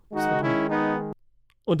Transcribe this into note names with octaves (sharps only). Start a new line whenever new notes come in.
D#3 G#3 D#4 F#4
C#4 E4
B3 D#4